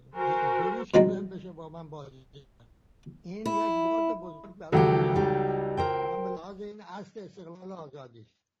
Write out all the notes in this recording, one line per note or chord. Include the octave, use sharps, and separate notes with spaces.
F#4 A#4 C5 G#5
B2 F3 G3 G#3 C4 D#4
E4
C#2 D#3 F3 F#3 G4 A4
G3 D#4
A#4 C5 G5